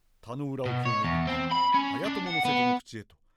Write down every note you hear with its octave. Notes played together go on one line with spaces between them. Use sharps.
B2
C#5
E2
C4
B5
C#4
D4
F#5
B3